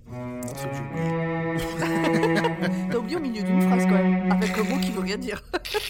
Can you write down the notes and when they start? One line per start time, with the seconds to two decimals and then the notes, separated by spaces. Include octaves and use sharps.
0.11 B2
0.52 C#3
0.93 E3
1.75 E3
2.58 F#3
3.41 F#3
4.22 F#3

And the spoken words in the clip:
Non, c'est que j'ai oublié. T'as oublié au milieu d'une phrase quand même, avec un mot qui veut rien dire.